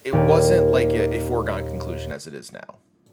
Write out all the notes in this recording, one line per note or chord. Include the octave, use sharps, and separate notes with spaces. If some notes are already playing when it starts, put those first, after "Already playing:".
D#2 A#2 C#4 G4 A4 D7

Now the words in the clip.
It wasn't like a, a foregone conclusion as it is now,